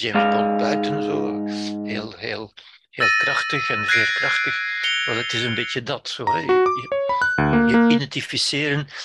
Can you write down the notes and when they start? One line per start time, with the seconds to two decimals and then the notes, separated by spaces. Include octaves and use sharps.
0.15 G#2 G#3 F5
3.00 E6 A6 A#6 D#7
3.88 F#6 G#6 A#6 C7 D7
4.84 C#7 F7 G7
6.27 A#5
6.49 F#4
6.66 D6
6.92 C#5
7.09 B5
7.22 F#6
7.38 D2
7.53 A#3
7.74 A#3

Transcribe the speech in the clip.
James Bond buiten, zo heel, heel, heel krachtig en veerkrachtig. Wel, het is een beetje dat, zo. Je, je identificeren,